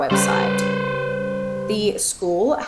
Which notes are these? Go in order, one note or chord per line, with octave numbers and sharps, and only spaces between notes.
C#3 G3 B4 C5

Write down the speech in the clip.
website. The school